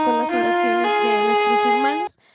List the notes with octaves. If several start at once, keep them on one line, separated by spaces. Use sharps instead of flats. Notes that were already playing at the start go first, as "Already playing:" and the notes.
Already playing: D#4
F4
G#4